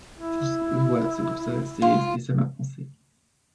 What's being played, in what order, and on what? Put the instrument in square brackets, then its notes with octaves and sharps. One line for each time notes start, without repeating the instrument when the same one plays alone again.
[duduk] E4
[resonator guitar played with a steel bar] F4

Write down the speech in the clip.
Trouve euh, Voilà, c'est pour ça, c'est- c'était ça ma pensée.